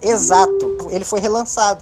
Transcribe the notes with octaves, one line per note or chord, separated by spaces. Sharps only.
C4
E4
G4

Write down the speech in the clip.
Exato. Ele foi relançado.